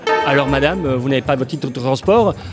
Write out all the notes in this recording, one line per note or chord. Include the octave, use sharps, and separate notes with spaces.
D#4 A4